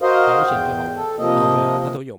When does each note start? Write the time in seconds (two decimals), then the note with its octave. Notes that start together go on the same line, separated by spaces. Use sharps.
0.02 F#4 A#4 C5 D#5 F5
0.47 E2 G5
0.96 A4
1.19 C3 F3 A#3 D#5